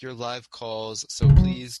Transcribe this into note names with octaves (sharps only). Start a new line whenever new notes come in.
C#3
A2
F#3